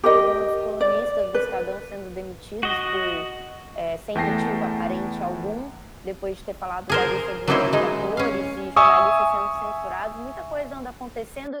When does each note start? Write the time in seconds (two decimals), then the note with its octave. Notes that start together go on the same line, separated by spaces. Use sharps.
0.04 G4 A#4 D#5
0.81 D5
1.34 B4
2.63 F#4 D#5
4.15 E2 A3 G5 A5 A#6 C7
6.90 G#4 A#4 C5
7.48 F#3 A#3 C#4 D#4 E4 C5
7.73 G#3 D#4
8.17 C#4 F5
8.76 E5 G#5 C#6 D#6 E6